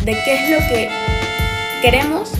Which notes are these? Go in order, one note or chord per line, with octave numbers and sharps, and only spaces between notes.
E5 F#5
A4 F5